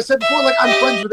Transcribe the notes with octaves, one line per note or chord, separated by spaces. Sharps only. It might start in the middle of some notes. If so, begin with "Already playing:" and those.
E5
G4 D#5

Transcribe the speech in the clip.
said before, like I'm friends with